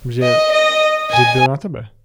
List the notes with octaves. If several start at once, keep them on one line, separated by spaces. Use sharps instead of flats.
D#5
D#5
G#5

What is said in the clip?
Že Řib byl na tebe,